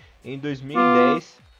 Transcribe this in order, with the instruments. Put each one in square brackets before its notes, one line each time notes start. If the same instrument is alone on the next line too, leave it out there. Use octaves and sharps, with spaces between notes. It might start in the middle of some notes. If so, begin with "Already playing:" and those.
[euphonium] B3 [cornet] F4 [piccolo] D6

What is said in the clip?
em 2010